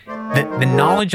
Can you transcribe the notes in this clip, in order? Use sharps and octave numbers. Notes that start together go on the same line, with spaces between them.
A3 C5 D5
D#3 C#5 D#5
F#3 A#4 C5
F#2 G#4 A#4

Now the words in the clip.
The, the knowledge